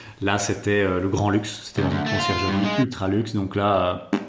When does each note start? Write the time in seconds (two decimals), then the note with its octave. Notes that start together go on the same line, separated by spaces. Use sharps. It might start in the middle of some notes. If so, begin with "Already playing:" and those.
1.77 C#2
1.91 D2
2.06 A3
2.19 F4
2.33 F4
2.48 G2
2.65 G#3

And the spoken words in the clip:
Là, c'était euh, le grand luxe, c'était dans une conciergerie ultra luxe, donc là, euh,